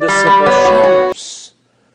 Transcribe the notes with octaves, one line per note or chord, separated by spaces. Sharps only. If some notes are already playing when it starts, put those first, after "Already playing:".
Already playing: D5
G3
G3
D5
B3 C#5
F#4
F#4